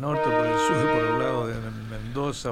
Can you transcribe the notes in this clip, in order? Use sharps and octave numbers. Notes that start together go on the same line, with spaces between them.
D#4 A#4